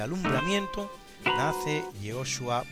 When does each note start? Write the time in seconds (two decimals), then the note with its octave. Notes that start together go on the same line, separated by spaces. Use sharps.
0.25 D3 A3 D#4
0.38 C5
1.26 E4 F#4 B4 C5 A#5 B5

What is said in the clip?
alumbramiento, nace Yehoshua